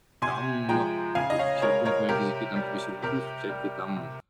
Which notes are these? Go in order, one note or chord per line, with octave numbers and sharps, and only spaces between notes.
C3 G#5 C6
F3 G#3 G5 A#5
C#3 F5 G#5
D#5
C#5 F5
G#3 A#4 C#5
A#4 C#5
C3 G4 A#4
G3
C3 G4 A#4
G3
C3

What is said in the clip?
Там всякие, например, языки там типа C++, всякие там